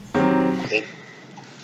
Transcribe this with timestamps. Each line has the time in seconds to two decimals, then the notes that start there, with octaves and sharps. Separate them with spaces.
0.14 D#3 F#3 C4 G4